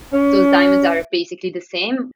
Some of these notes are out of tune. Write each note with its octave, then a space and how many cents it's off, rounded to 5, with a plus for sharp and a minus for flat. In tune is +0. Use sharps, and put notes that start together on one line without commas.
C#4 +30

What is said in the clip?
those diamonds are basically the same.